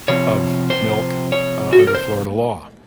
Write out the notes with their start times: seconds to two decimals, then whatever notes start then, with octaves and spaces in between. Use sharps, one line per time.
0.08 C3 F3 C4 C#5
0.70 C5
1.32 C#5
1.73 F#4
1.79 A4
1.87 A#4
1.95 C5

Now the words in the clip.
of milk uh, under Florida law.